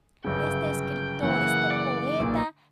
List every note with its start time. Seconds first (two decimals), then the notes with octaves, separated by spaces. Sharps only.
0.25 G1 F#2 C#3 G5
1.22 F#2 C#3 E3 A#3 F#5
1.71 D5
2.20 B1 A#2 A#3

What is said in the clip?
este escritor, este poeta